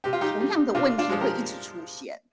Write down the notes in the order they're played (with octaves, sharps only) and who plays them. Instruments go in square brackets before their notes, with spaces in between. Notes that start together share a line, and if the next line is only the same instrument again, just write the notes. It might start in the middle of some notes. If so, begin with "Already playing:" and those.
[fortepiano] C3 G4
F4
D#4 G4
G3
C3 D4 F4
D4 F4
F3 G#3
G4 A#4